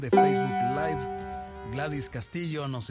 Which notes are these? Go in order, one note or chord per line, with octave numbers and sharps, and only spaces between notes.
G3 F#5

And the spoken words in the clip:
de Facebook Live. Gladys Castillo nos